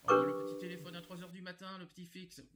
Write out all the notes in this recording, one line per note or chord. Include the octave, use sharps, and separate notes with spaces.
D4 G4 A#4 B4 C#6 D6